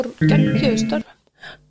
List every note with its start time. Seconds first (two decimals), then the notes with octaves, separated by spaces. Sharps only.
0.21 D#3
0.30 G#3
0.38 C4
0.47 C#3
0.55 A3